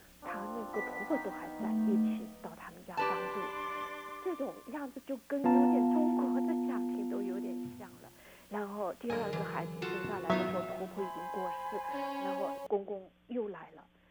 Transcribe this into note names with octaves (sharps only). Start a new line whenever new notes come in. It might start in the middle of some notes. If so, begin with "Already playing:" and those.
F3 C4 D4
B3 G4 B6
D#3 D#4
A3
D4 G4 B4 A5 C6 D6
B3 F4 F5 A5 A#5
F#2 D3 G#3 A#4 G#5
E3
F4 F#4 A4
F#3 B3 D#4 F4 E5
C5 G#5 B5
C#4